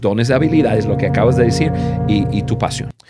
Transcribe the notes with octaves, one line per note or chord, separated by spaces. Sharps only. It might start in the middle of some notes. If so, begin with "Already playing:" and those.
A#1 F2 C#3 A#3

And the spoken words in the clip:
dones de habilidades, lo que acabas de decir, y, tu pasión.